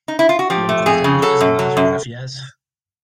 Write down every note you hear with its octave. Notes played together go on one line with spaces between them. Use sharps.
D#4
E4
F4
F#4
F3 G4
A3
F2 G#4
C#3
F#3 A4
F#2
F#3
F#2